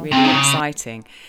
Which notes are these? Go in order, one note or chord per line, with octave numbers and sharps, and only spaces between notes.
C3
D#3
C#3